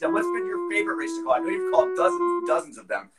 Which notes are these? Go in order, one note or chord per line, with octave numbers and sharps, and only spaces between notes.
E4
F4
F#4
F4
E4
E4
F#4
F#4
F4
F4
F4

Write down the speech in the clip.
Now, what's been your favorite race to call? I know you've called dozens, dozens of them.